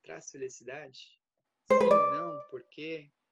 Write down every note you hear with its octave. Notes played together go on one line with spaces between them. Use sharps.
C5
B4
D5